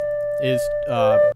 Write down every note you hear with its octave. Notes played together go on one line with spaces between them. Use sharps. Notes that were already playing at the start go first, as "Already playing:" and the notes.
Already playing: D5
C5
D5